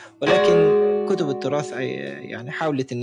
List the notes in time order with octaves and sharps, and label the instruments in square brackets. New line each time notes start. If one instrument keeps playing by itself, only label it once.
[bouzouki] G#3 F#4 D5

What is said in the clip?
ولكن كتب التراث يعني حاولت إن